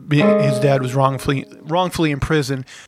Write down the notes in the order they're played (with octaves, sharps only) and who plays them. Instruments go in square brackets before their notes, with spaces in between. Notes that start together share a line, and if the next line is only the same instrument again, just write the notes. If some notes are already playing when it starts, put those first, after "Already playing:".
[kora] G#3 C#4 A4 D#5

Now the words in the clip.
his dad was wrongfully wrongfully in prison,